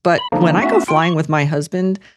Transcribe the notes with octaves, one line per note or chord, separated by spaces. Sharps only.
B5
D3 F3 A#3 D4 D#4
A3 B3 C#4 F#4 E5
F4 G5
C#6